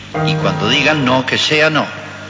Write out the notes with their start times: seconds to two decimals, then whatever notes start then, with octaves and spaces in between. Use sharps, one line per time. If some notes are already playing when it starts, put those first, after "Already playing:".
0.14 D#3 F5
0.37 F1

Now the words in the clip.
y cuando digan no, que sea no.